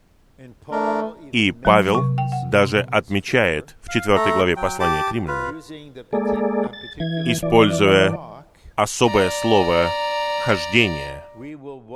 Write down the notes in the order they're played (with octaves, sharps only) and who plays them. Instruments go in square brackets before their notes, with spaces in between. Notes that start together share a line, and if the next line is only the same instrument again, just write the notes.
[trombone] A3 [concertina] D4 A#4
[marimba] F#3
C3
G5
F#5
B2
[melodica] F5
A3 A4 A#5
F#3 G5
G4 A5 D6
F4 B4
[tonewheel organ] G#3 A#3 G#4 A4 D5
A6
E3 G#6
E3 D5
[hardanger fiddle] D5 A#5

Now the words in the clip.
И Павел даже отмечает в четвертой главе послания к 4, римлянам, используя особое слово «хождение»,